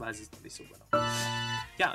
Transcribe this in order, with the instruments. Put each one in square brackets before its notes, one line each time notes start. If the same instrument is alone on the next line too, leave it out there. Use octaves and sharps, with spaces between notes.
[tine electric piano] A#2 [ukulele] D5 [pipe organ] A5 B5 F#6 [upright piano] E6